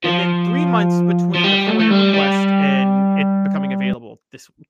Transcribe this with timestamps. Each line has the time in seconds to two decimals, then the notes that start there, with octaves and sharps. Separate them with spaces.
0.04 F3
1.34 F3
1.44 G3
1.67 A3
1.79 A3
1.91 G3
2.14 G3